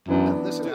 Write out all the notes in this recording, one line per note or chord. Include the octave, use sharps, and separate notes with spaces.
F#2 E3 B3 D4